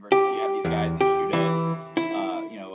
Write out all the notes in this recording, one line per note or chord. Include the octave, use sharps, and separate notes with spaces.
G4
E2
G4
E3
E4